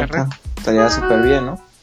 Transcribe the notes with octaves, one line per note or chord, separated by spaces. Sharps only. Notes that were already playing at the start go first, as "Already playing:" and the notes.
G#4
D#4
F#4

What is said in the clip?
neta, Estaría súper bien, ¿no?